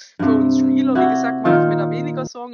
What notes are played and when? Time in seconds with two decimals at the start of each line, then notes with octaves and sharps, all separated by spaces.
0.19 G2 C3
0.95 E4 F#4 G4
1.45 A#2 D#3 F4